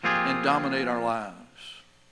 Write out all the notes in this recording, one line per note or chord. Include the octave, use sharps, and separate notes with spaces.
F3 A#3 C4 F4 G4 G#4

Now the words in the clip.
and dominate our lives.